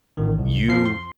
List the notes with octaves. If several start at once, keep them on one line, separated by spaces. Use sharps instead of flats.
A1 D#3
C2
F2 F3 C7
C6